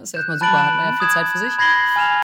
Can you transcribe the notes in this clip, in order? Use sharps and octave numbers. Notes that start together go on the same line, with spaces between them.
F#6 G6 E7
A5 B5 F#6 A6 D7 F#7
E7
D#6 G#6 E7
B5 G#6 A#6 C7 F#7 G7
G#5 F6 E7 F7